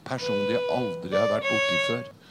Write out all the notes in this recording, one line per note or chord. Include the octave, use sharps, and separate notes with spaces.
B4
D5
C#5